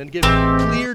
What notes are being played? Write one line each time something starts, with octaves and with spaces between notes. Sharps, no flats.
A1 E3 G#3 A3 C4 G4